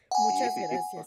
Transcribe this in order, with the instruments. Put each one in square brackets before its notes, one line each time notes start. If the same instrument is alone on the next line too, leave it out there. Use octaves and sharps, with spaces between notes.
[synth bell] F#5 G#5